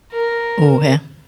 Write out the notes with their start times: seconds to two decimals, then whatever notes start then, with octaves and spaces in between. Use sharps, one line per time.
0.12 A#4